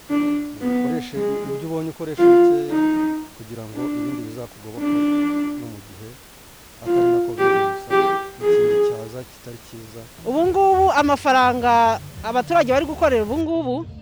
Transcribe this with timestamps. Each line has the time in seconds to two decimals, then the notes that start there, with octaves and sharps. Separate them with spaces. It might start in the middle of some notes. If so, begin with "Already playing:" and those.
0.10 D4
0.61 B3
1.15 G#3
2.18 F4
2.70 D#4
3.74 D4
4.78 D4
6.86 F4
7.39 G4
7.91 G4
8.42 G#4